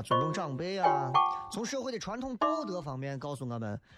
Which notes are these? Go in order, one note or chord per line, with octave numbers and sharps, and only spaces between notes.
F4 C5 D#5 C6 C#6
F4 G4 C#5 G5 G#5
F#5 G5 A5 C#6 D6
D#4 E5 C6 D6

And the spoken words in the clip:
尊重长辈啊，从社会的传统道德方面告诉我们，